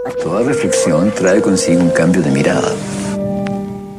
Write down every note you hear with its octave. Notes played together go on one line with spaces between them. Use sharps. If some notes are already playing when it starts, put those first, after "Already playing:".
Already playing: B4
A#4
C5
C5
B4
A#4
C5
C5
B4
A#4
A4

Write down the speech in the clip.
Toda reflexión trae consigo un cambio de mirada.